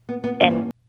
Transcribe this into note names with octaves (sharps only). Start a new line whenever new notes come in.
B3
B3
G2 E3 A#3 C#4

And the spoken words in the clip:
and